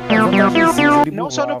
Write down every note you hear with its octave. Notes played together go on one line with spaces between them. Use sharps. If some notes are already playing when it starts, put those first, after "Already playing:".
Already playing: B2 B3 F4
A3
G3
E4
D4